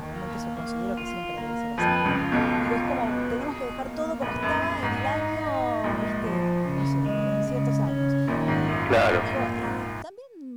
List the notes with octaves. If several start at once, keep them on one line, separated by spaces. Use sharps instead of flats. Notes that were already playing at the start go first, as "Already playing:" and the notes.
Already playing: D#2 D#3
A#3
A#3
F4
A#3
F2 F3 B4
C#2 C#3
F4
B1 B2
F4
B3
G#4
A#3
A#1 A#2 B4
F#2
G#4
G#2
D#4
D#4
A#1 A#2 G#3
F3
C#3
G#3
C#3
C#4
A#1 A#2 D#3
G#2
F#2 F4
G#2
A#1 A#2 F4
A#1 A#2
F4
G#2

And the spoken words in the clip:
realmente eso considero que siempre debe ser así, pero digo, es como, tenemos que dejar todo como estaba en el año, viste, no sé, en ciertos años. Eh, claro. Digo, eh, también